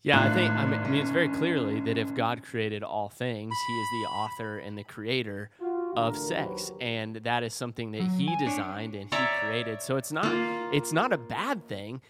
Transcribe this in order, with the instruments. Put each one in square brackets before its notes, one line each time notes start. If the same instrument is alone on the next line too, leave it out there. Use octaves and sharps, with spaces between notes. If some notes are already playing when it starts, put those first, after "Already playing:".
[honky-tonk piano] G#1 D4 F#6 [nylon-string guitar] A2 F4 F5
[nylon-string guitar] C#4
[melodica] B5
[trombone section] F4 F#4
A1 D3 D4 A#4
D#2 F#3 G4 B4 C5
[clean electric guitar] F#3
G#5
D4 C#5
[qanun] C#5 D5 E5 A#5
A#3 F4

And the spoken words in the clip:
yeah, I think I mean, I mean it's very clearly that if God created all things, He is the author and the creator of sex, and that is something that He designed and He created. So it's not it's not a bad thing.